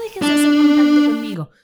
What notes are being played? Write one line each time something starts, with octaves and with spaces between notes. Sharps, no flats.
D4